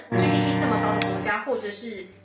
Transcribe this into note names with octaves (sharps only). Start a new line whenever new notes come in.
F2 A#2 D3 F#3 A#3